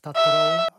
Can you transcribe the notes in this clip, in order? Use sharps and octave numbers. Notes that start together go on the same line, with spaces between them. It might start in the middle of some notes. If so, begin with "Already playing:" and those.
E5